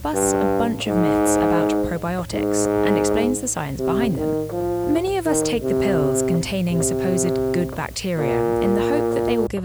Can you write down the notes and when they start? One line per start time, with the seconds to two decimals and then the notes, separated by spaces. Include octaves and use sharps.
0.14 G2
0.87 G#2
2.34 G#2
3.79 C3
4.16 D#3
4.52 F3
5.26 D#3
5.62 C3
6.72 C3
8.18 A#2